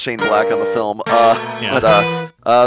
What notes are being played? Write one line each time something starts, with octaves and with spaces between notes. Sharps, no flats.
G2 A#4
A#2 A3
E3 B4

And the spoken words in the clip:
Shane Black on the film. Uh, yeah. But uh, uh,